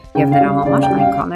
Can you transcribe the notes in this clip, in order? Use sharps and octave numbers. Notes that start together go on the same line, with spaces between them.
C#3 G5
F5
G3
C#3 D5
G5
G3
F5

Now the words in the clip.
եւ նրա համար այնքան